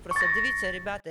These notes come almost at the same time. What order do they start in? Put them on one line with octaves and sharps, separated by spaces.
C#6 A6 A#6